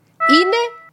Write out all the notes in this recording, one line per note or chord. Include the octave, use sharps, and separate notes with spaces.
E5